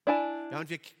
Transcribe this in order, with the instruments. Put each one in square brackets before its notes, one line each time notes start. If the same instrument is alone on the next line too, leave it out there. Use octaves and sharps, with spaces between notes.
[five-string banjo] D4 E4 G#5 A5